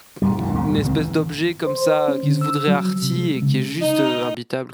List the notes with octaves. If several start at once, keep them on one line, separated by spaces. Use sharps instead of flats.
D#1 G#2 G3
G#1 F#2 B2 E3
D#2 G#2 B3
D2 A2 C3 G3
C#2 D#3 G3 C4
E3
C5
C#4
D3
E6
F#3
C3
G#3
C#3
D#4